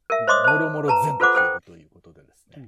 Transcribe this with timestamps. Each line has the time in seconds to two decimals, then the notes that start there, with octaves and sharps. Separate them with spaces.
0.10 A#4 E5
0.27 C5 C#5 D#5 C6 D6 D#6
0.44 C5 A5
0.88 B4 A5 A#5
1.20 F4 A4 B4 C5 F#5 D6
1.35 A4 C5 G5